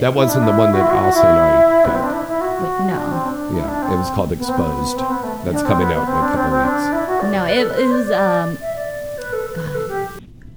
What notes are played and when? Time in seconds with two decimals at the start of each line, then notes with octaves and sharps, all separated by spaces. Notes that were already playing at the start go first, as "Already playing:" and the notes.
0.16 E4
0.29 D4
0.43 E4
0.72 F#4
0.81 E4
0.90 F#4
1.01 F#4
1.14 E4
1.85 B3
1.94 C4
2.03 D4
2.13 E4
2.28 E4
2.41 F#4
2.97 D4
3.11 C4
3.25 D4
3.54 E4
3.68 D4
3.82 C4
4.38 B3
4.48 C4
4.57 B3
4.95 C4
5.09 B3
5.23 A3
5.52 D4
5.65 C4
5.80 B3
5.94 B3
6.07 C4
6.22 D4
6.36 C4
6.50 C4
6.64 D4
6.93 E4
7.07 F#4
7.20 D5
7.49 B4
7.58 A4
7.67 B4
7.77 C5
7.91 D5
8.05 D5
8.62 E5
8.76 D5
9.18 B4
9.33 A4
9.47 B4
9.61 B4
9.75 A4
9.88 G4